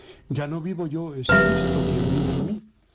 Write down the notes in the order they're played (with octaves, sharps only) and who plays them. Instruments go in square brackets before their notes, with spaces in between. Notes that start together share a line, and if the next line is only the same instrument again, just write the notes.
[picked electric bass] F#1 F2 G3 [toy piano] B4 E5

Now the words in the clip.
Ya no vivo yo, es Cristo quien vive en mí.